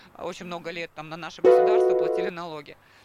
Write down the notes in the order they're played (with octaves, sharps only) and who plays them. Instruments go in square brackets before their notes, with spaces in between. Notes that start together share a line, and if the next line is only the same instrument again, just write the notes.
[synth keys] F4 F#4 A4 B4 D#5 F5